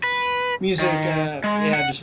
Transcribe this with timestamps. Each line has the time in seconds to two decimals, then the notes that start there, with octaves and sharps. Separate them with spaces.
0.03 B4
0.79 D#3
1.44 G#3
1.73 F#5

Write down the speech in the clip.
music. Uh, yeah, just